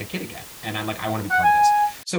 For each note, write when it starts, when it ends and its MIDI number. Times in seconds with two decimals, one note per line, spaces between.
1.30 1.43 78
1.43 1.84 80